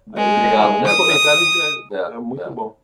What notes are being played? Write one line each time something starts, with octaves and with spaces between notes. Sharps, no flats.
G#3
D#6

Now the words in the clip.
Aí, Obrigado, um Débora. comentário de- é, É, muito é, bom.